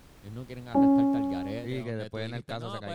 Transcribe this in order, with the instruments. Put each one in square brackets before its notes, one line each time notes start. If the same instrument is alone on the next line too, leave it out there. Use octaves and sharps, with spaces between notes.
[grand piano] C#4